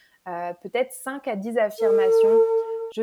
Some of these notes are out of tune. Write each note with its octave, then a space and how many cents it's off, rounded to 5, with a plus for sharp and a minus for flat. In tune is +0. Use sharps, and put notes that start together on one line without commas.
A4 +45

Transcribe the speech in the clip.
Euh, peut-être 5 à 10 affirmations je